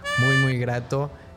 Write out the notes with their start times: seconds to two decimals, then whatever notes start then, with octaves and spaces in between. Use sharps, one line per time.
0.05 D5